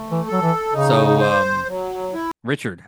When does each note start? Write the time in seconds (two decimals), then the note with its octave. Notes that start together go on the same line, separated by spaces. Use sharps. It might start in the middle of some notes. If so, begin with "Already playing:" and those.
Already playing: A3
0.11 E3
0.26 A4
0.32 F#3
0.42 E3
0.73 C#3 D#4
1.20 C5
1.68 F#3
2.14 E4